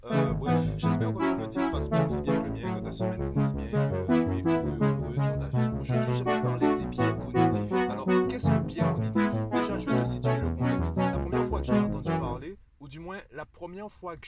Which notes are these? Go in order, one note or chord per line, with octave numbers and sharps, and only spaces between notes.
C#3 E3 A3
G#1
G#2 E3 B3
G#1
G#2 E3 B3
A2
F#3 C#4 E4
A2
F#3 C#4 E4
D2
C#3 E3 A3
D2
C#3 E3 A3
A1
A2 F#3
A1
A2 F#3
C#2
C#3 G#3
C#2
C#3 G#3
F#2
E3 B3 E4
F#2
E3 B3 E4
D2
C#3 G#3
D2
C#3 G#3
C#2
B2 A3
C#2
B2 A3
B2
A3 D4 F#4
B2
A3 D4 F#4
B1
A2 E3 B3 F#4
B1
A2 E3 B3 F#4
G#2
F#3 B3 F#4
G#2
F#3 B3 F#4
G#1
F#2 C#3 E3 A3
G#1
F#2 C#3 E3 A3
A2
G#3 B3 E4
A2
G#3 B3 E4
B1
B2 A3 C#4
B1
B2 A3 C#4
E2
B2 F#3 C#4
E2
B2 F#3 C#4
C#2
B2 G#3
C#2
B2 G#3
G#1
F#2 E3
G#1